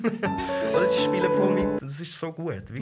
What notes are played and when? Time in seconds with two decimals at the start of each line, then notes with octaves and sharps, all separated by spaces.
0.25 F#2 A5
0.49 C#5
0.61 E3 A3 E4
0.74 B4
0.97 D2 A4
1.21 B4
1.34 D3 G#3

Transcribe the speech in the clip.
also sie spielen voll mit und es ist so gut, wirklich.